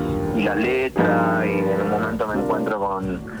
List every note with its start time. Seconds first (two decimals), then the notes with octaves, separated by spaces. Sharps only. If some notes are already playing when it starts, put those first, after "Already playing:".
Already playing: D#2 D3 G3 A#3 F4
0.96 G2 F3 A#3 D#4 G#4
2.34 C3 G3 D4 F4 A#4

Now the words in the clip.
y la letra y en un momento me encuentro con,